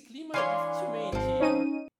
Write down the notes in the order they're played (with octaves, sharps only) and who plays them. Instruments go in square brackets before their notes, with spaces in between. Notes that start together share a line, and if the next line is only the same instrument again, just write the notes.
[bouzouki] E3 D4 C#5 [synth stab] F5 G#5 C6
[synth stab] G#1 [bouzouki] F3 C4
[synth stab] C#4 D#4 D#7